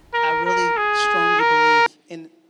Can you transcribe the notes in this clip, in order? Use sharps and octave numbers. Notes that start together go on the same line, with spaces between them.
A#4
A#4
G#4
A#4